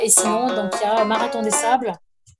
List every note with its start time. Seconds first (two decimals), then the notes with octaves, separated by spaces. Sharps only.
0.17 F#3
0.25 F3
0.49 F#3
0.73 A#3
0.97 C4
1.15 D4
1.20 C#4
1.52 D4